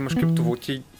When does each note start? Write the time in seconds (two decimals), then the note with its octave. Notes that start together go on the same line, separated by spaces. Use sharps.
0.11 E3
0.16 B3
0.22 E3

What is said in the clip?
имаш криптовалути,